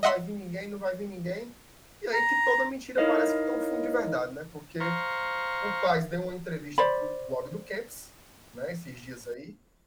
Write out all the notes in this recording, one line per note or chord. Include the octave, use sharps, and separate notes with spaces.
D#5 E5 F#5 C6 E6 B6
A#5
D#4 E4 A#4 C#5 D#5 F5
C5 F5 A#5 C#6
C5 D5 B5